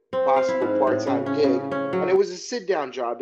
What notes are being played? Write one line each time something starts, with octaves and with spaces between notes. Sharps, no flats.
C4
F5
E4
G#2
A2
C#3
C#4
C#3
C#4
F#3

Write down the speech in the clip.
possible part-time gig, and it was a sit-down job.